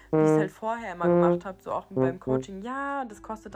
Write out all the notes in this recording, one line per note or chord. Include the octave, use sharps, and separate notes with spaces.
D#3
F3
C3
C3